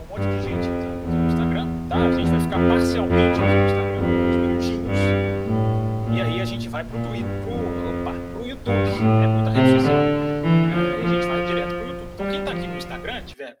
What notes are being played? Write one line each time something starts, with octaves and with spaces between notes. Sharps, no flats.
G2
F2
E2
F2
E2
F2
F2
G2
F2
G2
A2
A#2
A#2
G2
F2
G2
A2
C3
D3
E3
F3
F3
G3
F3